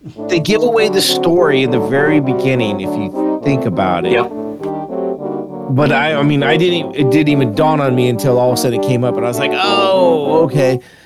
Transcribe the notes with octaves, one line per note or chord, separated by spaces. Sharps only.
A2 A3 D4
D#3 A3 D#4
D3 G3 D4 F#4
D3 F#3 C4 F#4
F#3 A3 D#4 G4
D3 F#3 A3 D#4
A#2 F#3 A#3 D4 G4
C3 G3 C4 F#4
A2 F#3 C4
D3 F#3 A3 D4
G3 C4 D#4 G4
A#2 A3 C4
D#3 F#3 C4
G3 A#3 F#4
A2 A3 D4
D#3 G3 D4 G4
F#3 A3 C4 G4
D3 G3 A#3 D#4 F#4
D3 F#3 A#3
C3 G3 A#3
A#2 F#3 A3
D3 F#3 A#3 F#4
A2 F#3 C4 G4
G3 D4 G4
F#3 A3 D4
D#3 A3 C4
F#3 A3 D4 G4
G3 D4 G4
F#3 A#3 D#4 F#4
G3 D4 G4
G3 D4 G4
A#2 A3 D4 F#4
A2 G3 A#3 D#4 F#4
C3 F#3 A3 C4
A2 G3 C4 D#4
G3 C4 F#4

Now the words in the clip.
they give away the story in the very beginning if you think about it. Yep. But I I mean I didn't it didn't even dawn on me until all of a sudden it came up and I was like, "Oh, okay."